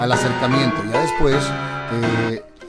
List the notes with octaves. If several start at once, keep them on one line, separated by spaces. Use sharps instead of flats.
F2 B2 G3 G#3 A#5 F#6
G1 D#3 E3 A3 C#6 D7
F4 A4 B4 A5
D2 C#3 G3
C2 F2 A2 D#3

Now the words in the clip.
al acercamiento. Ya después, eh,